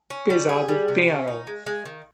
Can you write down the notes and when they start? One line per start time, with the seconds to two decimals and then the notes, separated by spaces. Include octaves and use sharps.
0.10 C#4
0.30 G3
0.49 G#4
0.69 G3
0.88 C3
1.08 C#4
1.28 D#4
1.47 G#3
1.66 G#3
1.85 D#3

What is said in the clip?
pesado Penharol.